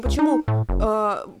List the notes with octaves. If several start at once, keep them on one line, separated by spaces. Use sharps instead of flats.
C#2
D#4
A2
F#1